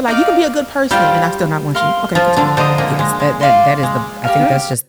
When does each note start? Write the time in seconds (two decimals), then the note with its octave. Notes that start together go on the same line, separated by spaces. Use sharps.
0.08 D#4 A#4 D5 F5
0.91 G3 F4 G4 C5 G5
1.75 A#4 F5 C6
2.15 F3 F4
2.36 D3 D4
2.57 D3 D4 C5 D#5 A#5 D#6
2.78 A#2 A#3
2.99 G#3
3.20 G#3
3.41 D5 F5 C6
3.83 G#3
4.24 G4 A#4 F5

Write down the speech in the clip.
like you can be a good person and I still not want you. Okay, continue. Yes, that that that is the. I think that's just